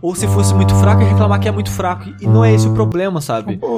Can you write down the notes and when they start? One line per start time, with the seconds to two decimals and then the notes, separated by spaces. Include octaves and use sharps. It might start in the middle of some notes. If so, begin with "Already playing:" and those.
0.20 G2
2.24 A2